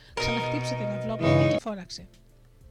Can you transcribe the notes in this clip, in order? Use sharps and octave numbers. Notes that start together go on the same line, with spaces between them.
B2 D#4 A#4
G2 C#3 E3 G#3 D#4 C#5